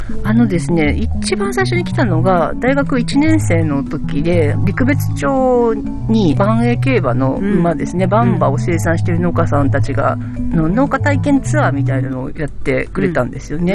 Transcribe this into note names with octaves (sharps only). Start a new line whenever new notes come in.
A3
B2
C#4
C#3
G#3
D#2
D#2
G#3
G#3
B3
B2
F#3
B2
B2
B3
A3
C#4
E3
E3
E3
A3
G#2
G#2
E3
B3
B3
E3
A3
G#2
D#3
D#3
G#2
D#3
C#4
A3
A3
C#4
C#4
A3
B2
B3
B2
B2
B2
B2
B2
B2
C#4
A3
A3
C#4
A3
B2
B2
F#3
B2
A3
G#2
G#2
E3
B3
G#2
G#2
A2
A2
A2
B3
B3
B3
A3
E3
A3
G#2
E3
A3
B2
C#4
B2
C#4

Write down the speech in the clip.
かあのですね、一番最初に来たのが、大学1年生の時で、陸別町 に万栄競馬の馬ですね、バンバを生産している農家さんたちが、の農家体験ツアーみたいなのをやってくれたんですよね。